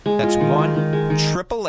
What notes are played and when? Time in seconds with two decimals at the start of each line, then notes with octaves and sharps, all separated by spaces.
0.06 G#3
0.23 F4
0.41 D#3
0.58 D#3
0.76 D#3
0.93 G#3
1.10 D#3